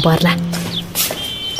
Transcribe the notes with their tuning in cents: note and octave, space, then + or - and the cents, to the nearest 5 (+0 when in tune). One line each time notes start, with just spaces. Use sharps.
F3 -25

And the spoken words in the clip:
पर्ला।